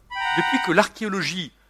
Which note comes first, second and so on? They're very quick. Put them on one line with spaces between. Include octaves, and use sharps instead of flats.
B5 G5 A#5 F#5